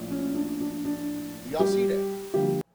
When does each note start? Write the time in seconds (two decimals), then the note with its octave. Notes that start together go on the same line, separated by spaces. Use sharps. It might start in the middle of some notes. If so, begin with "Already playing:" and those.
Already playing: A#1 A2 F3 A3
0.10 C#4
0.34 D4
0.60 D4
0.85 D4
1.59 G3 G4
2.34 D3 F3 G3 A#3 G4